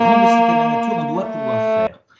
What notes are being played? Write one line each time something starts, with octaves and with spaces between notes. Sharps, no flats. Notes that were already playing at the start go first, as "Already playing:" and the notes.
Already playing: A#3
A3